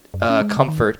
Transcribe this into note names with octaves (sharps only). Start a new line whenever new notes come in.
F#2
C#4
G#3
C#3
D#3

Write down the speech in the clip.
uh, comfort.